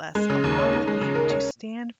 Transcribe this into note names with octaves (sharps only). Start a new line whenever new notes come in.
G#3
C#3
D#2
C#4
D#4
G#3
C#3
A#4
C#4